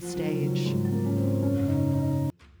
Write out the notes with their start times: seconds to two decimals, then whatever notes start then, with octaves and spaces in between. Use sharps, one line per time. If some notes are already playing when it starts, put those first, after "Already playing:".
Already playing: F3
0.09 F#3
0.16 D#3
0.28 C#3
0.41 F#3
0.47 C#3
0.66 G#2 G#3
0.85 F#3
0.92 A#3
1.04 G#2 C#4
1.17 C4
1.23 G#2
1.42 F#2 C#4
1.62 C#3
1.68 D#4
1.81 C#3
1.94 D#4
2.00 C#3